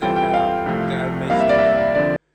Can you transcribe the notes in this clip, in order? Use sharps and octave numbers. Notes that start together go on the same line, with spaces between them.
E3 G3 C4 F4 A4 G5
G5
F5
C2 C3 F3 A3
C3 G3 A#3 E4 A#4 F5
E5
D5
E5
D3 F3 C4 D5